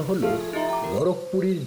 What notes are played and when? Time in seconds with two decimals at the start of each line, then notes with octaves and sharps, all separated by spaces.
0.22 F3 A3 F5
0.38 G#4
0.53 D#4 E4 G4 E5
0.69 G5 A#5 D6
0.84 A#4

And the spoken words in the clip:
হলো নরকপুরীর